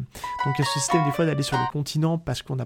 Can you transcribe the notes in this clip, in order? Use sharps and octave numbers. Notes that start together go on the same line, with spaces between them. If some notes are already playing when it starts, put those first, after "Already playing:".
B5
F#5 B5
C#5 A#5
F4 F#4 B5
D5
F#5 G5 A#5 C6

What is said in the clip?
donc il y a ce système des fois d'aller sur le continent parce qu'on n'a